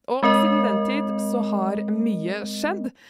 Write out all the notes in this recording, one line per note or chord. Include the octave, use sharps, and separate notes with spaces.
G#3 C4 A#4 D#5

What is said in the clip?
Og siden den tid så har mye skjedd.